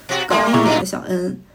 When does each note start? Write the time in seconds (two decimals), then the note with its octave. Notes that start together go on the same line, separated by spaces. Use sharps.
0.09 B2 F#4
0.30 G3 A3 A#3 C6
0.53 A#2 G#3 E4 C#6
0.65 F#2 D#4 F4